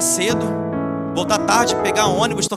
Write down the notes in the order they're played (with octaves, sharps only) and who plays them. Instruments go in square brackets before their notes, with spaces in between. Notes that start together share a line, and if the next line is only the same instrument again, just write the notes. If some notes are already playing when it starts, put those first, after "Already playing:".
Already playing: [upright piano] C#2 B2 F#3 E4
G#2 E3 A3
C#4
D#4
D#4
E4
F#4
B4
A4
G#4
A4
F#4
D#2 C#3 E3 A3 G#4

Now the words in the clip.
cedo, voltar tarde, pegar ônibus, estou